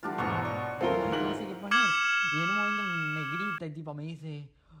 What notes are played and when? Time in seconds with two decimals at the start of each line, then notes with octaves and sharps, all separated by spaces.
0.03 D3 E3 G3 D4 F4
0.18 E2 G#2 B2 F3 F#3 C#6
0.45 D5 C#6
0.81 D#1 C4 E4 F4 A4 A#4 C6 G7
1.00 D2 E3
1.12 G#2 F#7
1.71 D6 F6 G#6 C#7 E7 F#7